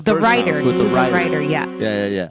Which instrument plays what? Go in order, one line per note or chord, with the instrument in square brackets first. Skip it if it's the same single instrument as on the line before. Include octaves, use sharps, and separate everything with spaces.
[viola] F#3 C4